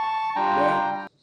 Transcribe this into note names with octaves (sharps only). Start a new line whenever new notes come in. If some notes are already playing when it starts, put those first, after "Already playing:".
Already playing: A5 C#6
G3 D4 F4 G5 A#5